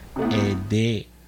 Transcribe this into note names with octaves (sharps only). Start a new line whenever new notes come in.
A2 C3 A3 B3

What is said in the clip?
eh, de